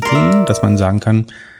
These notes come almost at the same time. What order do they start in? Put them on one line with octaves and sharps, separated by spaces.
A#4 C6 D5 A#5 E5